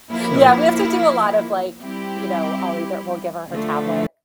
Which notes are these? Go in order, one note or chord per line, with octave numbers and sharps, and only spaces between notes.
F3 A#3 E4
G3 C4 E4 G4
D3 F3 A3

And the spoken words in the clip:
So. Yeah, we have to do a lot of like, you know, I'll either we'll give her her tablet